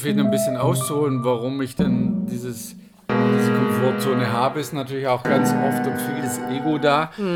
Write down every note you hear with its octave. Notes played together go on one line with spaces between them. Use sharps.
G#3
E5
D#5
C3
D6
F#3 G#3 A#3
B2 G#3 A#3
B2 D#3 G3 G#3 D4 F#5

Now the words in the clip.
vielleicht ein bisschen auszuholen, warum ich denn dieses, diese Komfortzone habe, ist natürlich auch ganz oft und viel das Ego da,